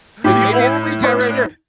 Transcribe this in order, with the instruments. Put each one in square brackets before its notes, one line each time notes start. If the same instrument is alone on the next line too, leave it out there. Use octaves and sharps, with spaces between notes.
[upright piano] A2 [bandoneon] G4
[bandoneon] E4